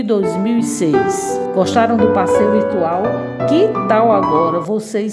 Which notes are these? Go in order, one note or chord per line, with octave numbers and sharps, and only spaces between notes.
E4 A4
D3
F#3 G4
B3
G2
G2 B4
B4
F#3 C#5
C#4
B2 D5
B2 E5
G3 D6
D4 C#6
B5
C#6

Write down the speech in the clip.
2006. Gostaram do passeio virtual? Que tal agora vocês